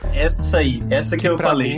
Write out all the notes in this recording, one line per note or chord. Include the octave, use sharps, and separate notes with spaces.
D#1
D#2
A2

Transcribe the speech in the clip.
Essa aí, essa que, Que eu pra falei.